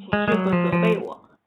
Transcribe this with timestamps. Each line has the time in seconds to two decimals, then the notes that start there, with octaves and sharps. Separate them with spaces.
0.13 G#3
0.28 G#3
0.32 F#3
0.53 F3
0.72 F3